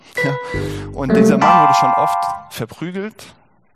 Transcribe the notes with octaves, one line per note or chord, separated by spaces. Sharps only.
B4 B6
G1
F#3 G3 A3 A#3
F5 G5 A5 B5 C6 D6